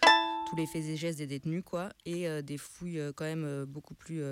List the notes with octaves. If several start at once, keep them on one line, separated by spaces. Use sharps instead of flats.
E4 A5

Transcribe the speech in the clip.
tous les faits et gestes des détenus, quoi, et des fouilles quand même beaucoup plus